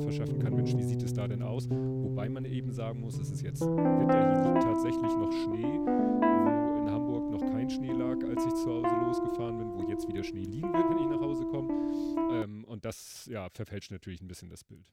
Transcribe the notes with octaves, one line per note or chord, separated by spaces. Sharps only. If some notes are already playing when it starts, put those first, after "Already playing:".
Already playing: D3
C3
B2
B2
C3
B2
C3
D3
E3
D4
C4
C4
F4
E4
E4
F4
D4
B3
A3
E4
D4
C4
E4
E4
F4
E4
F4
E4
D4
E4